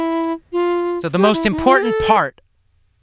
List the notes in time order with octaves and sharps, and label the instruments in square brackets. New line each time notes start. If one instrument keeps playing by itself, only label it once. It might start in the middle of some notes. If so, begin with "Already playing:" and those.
Already playing: [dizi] E4
F4
G4
E4
D#4
E4
F4
G4
A4